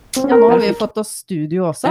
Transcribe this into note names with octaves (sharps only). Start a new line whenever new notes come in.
C4
C#4
A#4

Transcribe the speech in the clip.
Ja, nå har vi fått oss studio også.